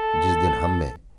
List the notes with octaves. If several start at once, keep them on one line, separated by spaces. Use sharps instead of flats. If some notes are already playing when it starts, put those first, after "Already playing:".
Already playing: A4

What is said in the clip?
जिस दिन हम में